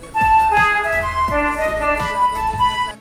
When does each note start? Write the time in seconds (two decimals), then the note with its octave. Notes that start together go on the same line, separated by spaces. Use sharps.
0.15 A5
0.51 G#4
0.84 E5
1.02 C6
1.32 D4
1.57 D#5
1.80 D4
1.97 B5
2.36 A5
2.58 B5